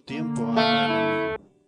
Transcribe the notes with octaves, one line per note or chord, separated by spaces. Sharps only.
D3 A#3
A3 F5
E4